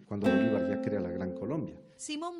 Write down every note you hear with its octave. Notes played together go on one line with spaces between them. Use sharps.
A3 C4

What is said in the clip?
cuando Bolívar ya crea la Gran Colombia. Simón